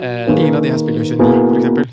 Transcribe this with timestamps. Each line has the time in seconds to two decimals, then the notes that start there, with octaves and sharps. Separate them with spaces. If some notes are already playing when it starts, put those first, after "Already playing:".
Already playing: F#3
0.27 D#3 A#3 D#4 G#4 B4
1.19 B2 A#3 E4 G#4 B4